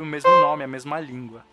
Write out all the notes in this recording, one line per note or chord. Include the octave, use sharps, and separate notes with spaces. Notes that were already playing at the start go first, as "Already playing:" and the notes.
C5